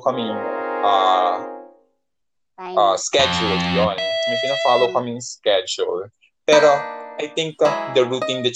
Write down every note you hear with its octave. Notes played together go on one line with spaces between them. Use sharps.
C4 C#4 D#4 F4 G#4 A#4
F2
E5
A#3 D4 D#4 B4
E3 F#3 G#3 E4 G#4
D#5